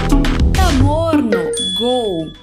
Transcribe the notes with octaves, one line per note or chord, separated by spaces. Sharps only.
C#4
G#1
G2
D4
A#4